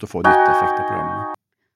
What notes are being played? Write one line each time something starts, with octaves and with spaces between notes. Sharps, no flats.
D#4 F#4 G5 G#5